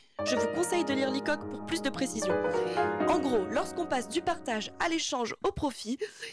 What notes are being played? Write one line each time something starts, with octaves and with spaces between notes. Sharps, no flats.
G#2 D5
D#5
G#2 A#4 D5
F3
G#3
G#2
G#3
G#3
G#2
G#3
G#3
F3
G#2
D5
G#2 G#4 B4
F3 B4
F#4 A#4
F3
F4 G#4
G#2
F#2 D#4 F#4